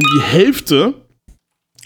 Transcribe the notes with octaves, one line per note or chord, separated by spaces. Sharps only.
D#6 E6 D#7 F#7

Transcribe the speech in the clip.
um die Hälfte